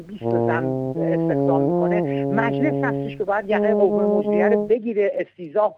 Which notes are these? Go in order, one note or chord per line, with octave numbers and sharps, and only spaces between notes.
A#2
C3
E3
C#3
F3
C#3
G#3
G#3
G#3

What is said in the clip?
20 تا زن استخدام می‌کنه مجلس هستش که باید یقه قوه مجریه رو بگیره استیزاح